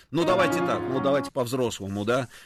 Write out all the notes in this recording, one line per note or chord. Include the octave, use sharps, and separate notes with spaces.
D#4
A#2 F4
C#4
F3 C#4
F4
G#2 F4
F#3 C#4